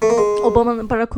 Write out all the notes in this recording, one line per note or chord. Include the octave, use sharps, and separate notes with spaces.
A3
A#3
G#3